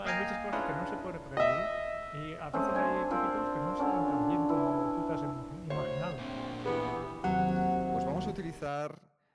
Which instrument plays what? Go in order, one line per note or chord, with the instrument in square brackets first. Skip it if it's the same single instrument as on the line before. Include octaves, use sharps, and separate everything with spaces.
[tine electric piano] A#3 D#5 F5 G5 G#5 A#5
C#4 D4 E4 F4 G#4 B4
[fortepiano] D#5 E5
[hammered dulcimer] G#3 A3 C4 C#4
D4 G#5
C4 F4 A#4
D3 C#4 D4
E3 E4
[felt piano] D2 C5 [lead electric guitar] C#5
[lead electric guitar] A#2 D4 [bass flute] C4
[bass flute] E3 [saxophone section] B3 G4 [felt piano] G#4
[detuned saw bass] D#2 [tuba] C3 [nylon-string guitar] F#3 [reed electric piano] F#5